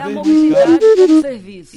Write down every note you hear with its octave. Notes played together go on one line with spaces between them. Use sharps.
D#4
C#5
E4
A4
F#4
D#4